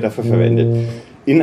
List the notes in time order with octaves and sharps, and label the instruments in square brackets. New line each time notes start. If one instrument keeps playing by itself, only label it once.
[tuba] A#2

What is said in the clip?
dafür verwendet in